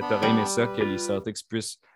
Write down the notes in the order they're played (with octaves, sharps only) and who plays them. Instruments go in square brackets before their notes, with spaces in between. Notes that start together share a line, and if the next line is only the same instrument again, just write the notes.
[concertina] B3 D4 B5
[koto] G3
[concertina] B4
[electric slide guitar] F4 G4